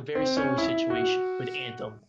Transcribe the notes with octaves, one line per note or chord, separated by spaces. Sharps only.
C4
C#4
E4
F#4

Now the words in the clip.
very similar situation with Anthem,